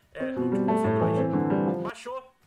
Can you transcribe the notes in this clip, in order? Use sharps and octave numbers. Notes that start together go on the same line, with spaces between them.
C4
B2
G3
A3
A2
E3
C4
D3
G3
F3